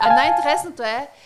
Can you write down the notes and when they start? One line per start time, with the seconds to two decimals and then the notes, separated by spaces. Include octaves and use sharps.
0.01 A5
0.05 F5
0.10 G#5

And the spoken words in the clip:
А най-интересното е,